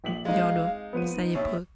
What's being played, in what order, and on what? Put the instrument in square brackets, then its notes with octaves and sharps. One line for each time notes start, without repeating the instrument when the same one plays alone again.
[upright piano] A#1 B6 F#7
[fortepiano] G#3 C4 D#4 [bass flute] F5
[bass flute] F3 [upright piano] B3 C5 D#7
[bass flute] D#4
[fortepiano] D#2 [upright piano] C#5 [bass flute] E5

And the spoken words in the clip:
jag då säger på